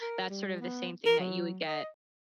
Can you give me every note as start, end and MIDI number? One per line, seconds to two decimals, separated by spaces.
0.01 0.26 70
0.30 0.58 55
0.60 0.90 59
1.06 1.19 70
1.19 1.60 54
1.67 1.88 75